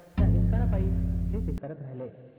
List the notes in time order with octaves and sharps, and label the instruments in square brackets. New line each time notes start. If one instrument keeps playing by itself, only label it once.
[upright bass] G#1 F2